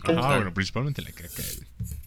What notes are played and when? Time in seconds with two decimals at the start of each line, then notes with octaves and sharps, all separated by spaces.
0.06 E3 D#6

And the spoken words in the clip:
como Ajá, tal. bueno, principalmente la caca, güey.